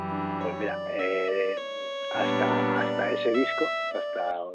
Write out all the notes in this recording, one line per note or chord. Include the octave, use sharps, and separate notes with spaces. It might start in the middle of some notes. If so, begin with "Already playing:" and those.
Already playing: F#2 E3 G3
D4
C#5
D5
E5
D5
C#5
A#2 G3 B3 D4
D5
E5
D5